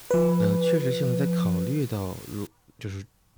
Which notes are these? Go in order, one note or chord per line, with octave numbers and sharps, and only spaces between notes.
F3 B4